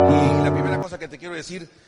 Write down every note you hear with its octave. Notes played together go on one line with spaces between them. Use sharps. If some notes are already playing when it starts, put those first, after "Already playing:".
Already playing: F#2 D5 F#5
D3
D3